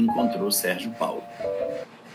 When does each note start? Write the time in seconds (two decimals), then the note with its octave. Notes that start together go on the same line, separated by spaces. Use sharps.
0.08 G#5
0.17 D5 F5
1.40 E5
1.44 B4 D5
1.61 C5 E5